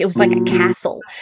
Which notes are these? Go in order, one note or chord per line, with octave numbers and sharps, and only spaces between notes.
A#2 F#3
A#2 F#3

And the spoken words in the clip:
It was like a castle,